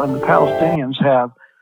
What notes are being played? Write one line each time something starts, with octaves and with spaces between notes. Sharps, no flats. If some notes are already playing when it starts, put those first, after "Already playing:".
Already playing: D5
D4 A4
G4
D5
C5 E5
G5
E3 E5